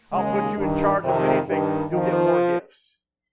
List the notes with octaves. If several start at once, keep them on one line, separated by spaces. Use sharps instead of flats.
D#2 C#3 G#3
G2 D#3
F2 C3 D#3
G2 D#3
F2 D#3 F3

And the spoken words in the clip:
I'll put you in charge of many things. You'll get more gifts.